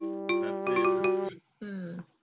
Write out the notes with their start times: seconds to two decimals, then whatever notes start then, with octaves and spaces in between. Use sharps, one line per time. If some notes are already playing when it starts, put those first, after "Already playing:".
Already playing: G3 E4
0.29 F4
0.67 F#4
0.76 F4
0.85 F#4
1.04 F#4